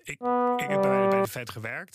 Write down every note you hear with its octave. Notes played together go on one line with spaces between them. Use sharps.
B3
G3